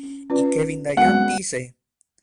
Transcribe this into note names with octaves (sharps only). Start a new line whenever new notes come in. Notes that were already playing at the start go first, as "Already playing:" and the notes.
Already playing: C#4
C#4 F4 B4 D5
G#3 B3 F#4 F#5